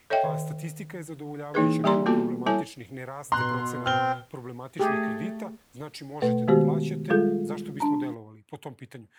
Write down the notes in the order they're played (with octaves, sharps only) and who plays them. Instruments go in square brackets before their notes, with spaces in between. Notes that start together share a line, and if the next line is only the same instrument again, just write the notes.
[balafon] A4 C#5 D#5 E5 G5
D#3
E3 A#3 D#4 E4 G#4 B4
G3 A#3 G4 D5 A#5 C6
A#3 B3 F4 F#4 A4 A5
G3 E4 A4 C#5 G#5 A5
[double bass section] B2 [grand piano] A#5 F#6 [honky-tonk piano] C6
[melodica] C4 [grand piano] F6 G7
[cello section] A3 [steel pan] G4 G#4
[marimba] B2 A3 B4
D#3 G#3 B3 F#4 G4 C5
G3 G#3 F4 G#4 A4 G6
D4 A5 A#5